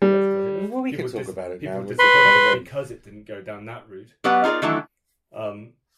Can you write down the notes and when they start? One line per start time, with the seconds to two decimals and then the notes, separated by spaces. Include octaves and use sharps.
0.02 G3
1.99 B4 B5 C6
4.24 F#3 B3 G4 B4 D5 F#5
4.44 D#4 F4 G#4 A#4 D5
4.62 D#3 E3 F#3 A3 D4 E4